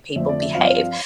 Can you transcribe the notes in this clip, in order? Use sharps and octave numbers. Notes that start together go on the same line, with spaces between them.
F2 D3 A3 C4 E5
D5
E5
G2 F3 C4 F5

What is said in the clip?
people behave,